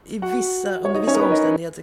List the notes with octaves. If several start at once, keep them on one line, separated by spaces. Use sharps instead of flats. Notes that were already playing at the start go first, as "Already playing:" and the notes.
F#4 F#5
C#5
D#4 D#5
C#4 C#5
A#4
B3 B4
D#4 D#5